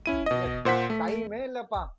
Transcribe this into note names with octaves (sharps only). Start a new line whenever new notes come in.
C#4 E4 D#7
B2 D#5
A#2 C5 F#5 B6
A3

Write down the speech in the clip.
இங்க டைமே இல்லப்பா.